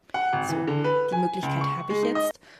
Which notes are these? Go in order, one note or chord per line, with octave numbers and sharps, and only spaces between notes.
F#5
G#1
E3
D3
B4
G#5
C#2
C#6
G#3
D#4
D#5